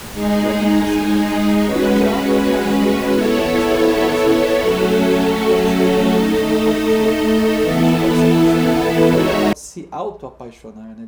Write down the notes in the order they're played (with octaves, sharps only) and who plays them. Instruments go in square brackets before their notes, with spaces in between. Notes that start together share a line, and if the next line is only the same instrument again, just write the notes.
[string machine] G#3 D#4 G#4
G#3 C#4 F#4 B4
B3 E4 A4 C#5
F#3 A3 C#4 F#4 A4
A3 D#4 A4 D#5
E3 B3 E4 A4
G#3 D#4 F#4 C#5 E5